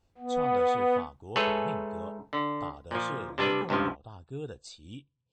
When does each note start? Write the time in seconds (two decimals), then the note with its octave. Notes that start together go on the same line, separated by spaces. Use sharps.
0.18 B3
1.36 G#2 A3 G#4 A4 B4 C#5
2.33 D3
2.91 A#2 F3
3.38 C3 G3 D4 B4
3.69 C#2 G2 C3 F3